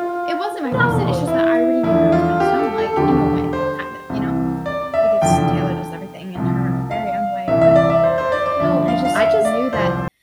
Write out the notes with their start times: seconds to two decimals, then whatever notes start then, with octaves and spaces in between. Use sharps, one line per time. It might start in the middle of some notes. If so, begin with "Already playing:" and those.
Already playing: F4
0.71 F1 E2 B2
1.27 E4
1.84 E2 D3 F3 E4
2.12 F4
2.40 G4
2.59 A4
2.78 A4
2.97 E1 D2 D3 F3 G4
3.53 C5
4.09 C2 C3 E3
4.66 D5
4.94 E5
5.22 F1 E2 D3 F3 G5
6.35 C2 C3 F3
6.91 F5
7.48 C2 C3 E3 E5
7.61 E5
7.76 D5
7.90 E5
8.03 C5
8.18 C5
8.32 D5
8.46 D5
8.60 G1 G2 F3 E5
8.88 F5
9.05 F5
9.16 E5
9.45 D5
9.73 C2 C3 F3 C5